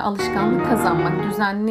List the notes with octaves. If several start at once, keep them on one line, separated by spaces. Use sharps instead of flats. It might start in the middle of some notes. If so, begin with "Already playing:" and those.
D#2 F#4
D#3
F4
F#3
D#2 D#4
D#2 F4
D#3
F#4
F#3
G#4